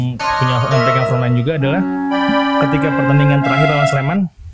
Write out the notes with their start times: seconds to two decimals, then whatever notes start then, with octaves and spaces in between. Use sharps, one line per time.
0.20 D4 C#5 D#5 C6 D6 F6 F#6
0.71 A#4 E5
1.60 F#3 C#4
2.11 D5 G5 B5
2.80 C5
3.43 E5 F5